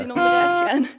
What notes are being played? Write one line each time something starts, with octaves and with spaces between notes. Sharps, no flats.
F4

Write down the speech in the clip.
zien onderuit gaan.